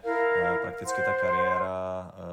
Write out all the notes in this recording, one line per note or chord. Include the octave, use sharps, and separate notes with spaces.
E4 A#4 F5
C5 F#5 C6